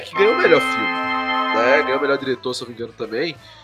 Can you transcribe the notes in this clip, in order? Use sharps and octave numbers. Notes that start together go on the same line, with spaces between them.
C4 A4 D#5 C6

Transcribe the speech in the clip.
Que ganhou o melhor filme, né? Ganhou o melhor diretor, se eu não me engano, também.